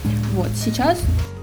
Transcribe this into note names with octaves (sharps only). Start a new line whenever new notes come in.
A2 G#3 D4
D1 A1 E2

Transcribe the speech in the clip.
Вот. Сейчас